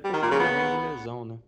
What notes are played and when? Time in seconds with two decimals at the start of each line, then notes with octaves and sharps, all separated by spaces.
0.04 G3
0.13 D#3
0.22 A#2
0.31 C#3
0.40 B3